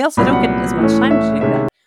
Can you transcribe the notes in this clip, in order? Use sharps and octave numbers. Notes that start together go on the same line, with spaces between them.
C2 A#2 F#3 B3 B5
F#5
A2 E3 A3 C#4
E5
C3 D#3 G#3 C#4 E5